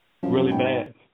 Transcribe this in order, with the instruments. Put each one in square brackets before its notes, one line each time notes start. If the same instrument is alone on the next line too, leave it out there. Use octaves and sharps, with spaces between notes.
[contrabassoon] F#2 [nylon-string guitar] F3
[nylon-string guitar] G#2 B2 G5